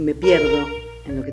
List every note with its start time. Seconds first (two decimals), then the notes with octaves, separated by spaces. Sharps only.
0.24 A#4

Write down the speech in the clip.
me pierdo en lo que